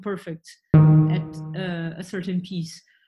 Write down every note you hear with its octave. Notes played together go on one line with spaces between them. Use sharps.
D#3